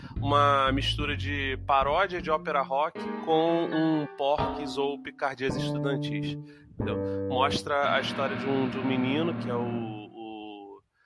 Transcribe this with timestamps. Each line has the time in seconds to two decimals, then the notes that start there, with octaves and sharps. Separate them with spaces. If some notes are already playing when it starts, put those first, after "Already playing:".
0.16 A2
0.67 A1
0.99 F#1
1.81 C3
2.19 F3
2.95 G#3 A#3 D#4 G4 G#4
3.18 A5 B5
3.30 E3
3.47 E3 F3 C#6 E7
3.72 A5 C#6 F#6 G#6 A6
3.94 G4
4.38 D3 D#3 C4 D#4
5.49 D3
6.80 G2
7.83 A#2 F#3 G3 B3 D#4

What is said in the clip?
uma mistura de paródia de ópera rock com um porques ou picardias estudantis, entendeu? Mostra a história de um, de um menino que é o, o